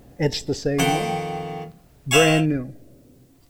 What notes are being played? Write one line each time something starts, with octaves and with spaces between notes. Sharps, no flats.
F2 D#3 F#5 G5
B4 C5 E5 F5 G#5 C#6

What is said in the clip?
it's the same way. Brand new.